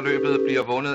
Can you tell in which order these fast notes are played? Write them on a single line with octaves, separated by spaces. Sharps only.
G4 D#4 A4 B4 C#4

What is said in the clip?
løbet bliver vundet